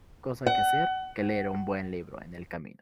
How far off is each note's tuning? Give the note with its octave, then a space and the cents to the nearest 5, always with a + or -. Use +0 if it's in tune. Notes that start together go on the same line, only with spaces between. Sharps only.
F#5 +25